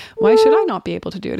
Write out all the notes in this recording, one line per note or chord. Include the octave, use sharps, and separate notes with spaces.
A4